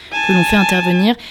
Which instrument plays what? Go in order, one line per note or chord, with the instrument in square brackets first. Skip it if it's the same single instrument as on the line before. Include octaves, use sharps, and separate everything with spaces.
[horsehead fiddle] G#5 A5